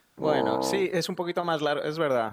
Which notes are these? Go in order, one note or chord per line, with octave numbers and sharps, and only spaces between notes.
C2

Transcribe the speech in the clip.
Bueno, sí, es un poquito más largo, es verdad.